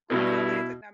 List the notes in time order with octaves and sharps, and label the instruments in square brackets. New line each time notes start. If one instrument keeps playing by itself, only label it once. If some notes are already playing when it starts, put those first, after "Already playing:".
[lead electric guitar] C#2 G2 [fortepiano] B2 [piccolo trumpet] E4